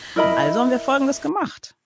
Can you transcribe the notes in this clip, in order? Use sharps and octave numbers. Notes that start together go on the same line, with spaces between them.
E4 A#4 D#5 B5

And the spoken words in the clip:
Hm. Also haben wir Folgendes gemacht.